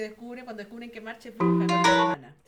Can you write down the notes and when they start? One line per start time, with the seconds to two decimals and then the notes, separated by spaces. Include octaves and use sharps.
1.40 F3 E4 G4
1.69 F4
1.84 E4 A#4 B4 C#5
1.97 A5 C#6